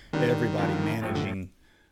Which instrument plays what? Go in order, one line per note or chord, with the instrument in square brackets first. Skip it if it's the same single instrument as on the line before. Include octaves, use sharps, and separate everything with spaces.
[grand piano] D3 G3 D4 [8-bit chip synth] D#3
[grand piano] F2 D3 F3 A#3 F4
A1 A2 F3 A3
[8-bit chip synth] D3